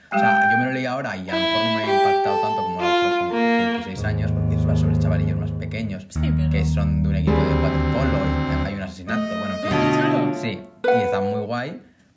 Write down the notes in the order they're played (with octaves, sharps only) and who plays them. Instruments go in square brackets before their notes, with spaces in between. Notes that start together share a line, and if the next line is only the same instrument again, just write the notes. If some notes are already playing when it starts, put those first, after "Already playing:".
[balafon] G3 G#3 G4 [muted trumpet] G5
[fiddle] E4
G4
A4
F4
A#3
[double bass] D#2 G#2
[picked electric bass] D#2
[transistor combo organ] D2 C4 [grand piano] G3 G#4
[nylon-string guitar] A3 [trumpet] D#5
[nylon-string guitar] B2 D3 [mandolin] A3 F4 C#5
[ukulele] B4 F#5